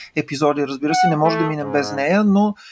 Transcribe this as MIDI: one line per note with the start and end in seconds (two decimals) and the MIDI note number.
0.90 1.10 78
1.22 1.48 57
1.61 1.97 44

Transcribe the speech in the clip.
епизоди, разбира се, не може да минем без нея, но